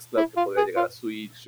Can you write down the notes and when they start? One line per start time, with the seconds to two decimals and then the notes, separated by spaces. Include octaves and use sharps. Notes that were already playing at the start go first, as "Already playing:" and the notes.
0.17 E4
0.37 F4
0.57 G#4
0.76 F4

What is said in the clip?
xCloud que podría llegar a Switch,